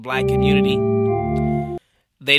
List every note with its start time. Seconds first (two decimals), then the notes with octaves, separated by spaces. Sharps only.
0.10 D2 C3 G3 G4 G5
0.59 A2 A3
1.08 D2 D3 A3 F4 F5